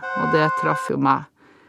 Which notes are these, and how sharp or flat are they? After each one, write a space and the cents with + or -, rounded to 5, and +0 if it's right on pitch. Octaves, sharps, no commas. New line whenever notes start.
C5 +0 F#5 +0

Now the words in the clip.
og det traff jo meg.